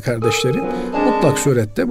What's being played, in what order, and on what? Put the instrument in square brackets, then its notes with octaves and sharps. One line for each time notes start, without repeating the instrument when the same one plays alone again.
[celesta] A4 A#4 E6 [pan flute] G#5 [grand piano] D#6
[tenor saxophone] F3 [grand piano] F#3 B3
[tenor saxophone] G#3 [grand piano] C4 D4 G#5 [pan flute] A5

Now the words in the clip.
kardeşlerim. Mutlak surette